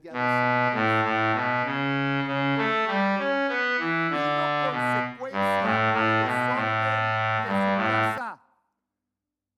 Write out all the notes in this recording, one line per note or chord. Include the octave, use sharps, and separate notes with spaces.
B2
A2
A2
B2
C#3
C#3
A3
G3
C#4
B3
E3
D3
B2
G2
A2
A2
B2
A2
G2
A2